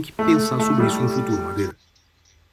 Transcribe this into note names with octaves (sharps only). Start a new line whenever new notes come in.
A3
A3
G3